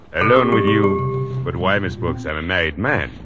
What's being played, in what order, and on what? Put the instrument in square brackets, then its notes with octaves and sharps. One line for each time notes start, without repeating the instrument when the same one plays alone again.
[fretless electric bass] C3 [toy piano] A4
[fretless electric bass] C4 [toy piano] G4
[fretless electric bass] G3 [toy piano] G4
[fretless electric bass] C3 [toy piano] G4
[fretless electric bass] G3 [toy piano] G4
[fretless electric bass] C3
C3
C3
A#2
G3
A#2
A#2
C4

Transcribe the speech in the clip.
Alone with you? But why, Miss Brooks? I'm a married man.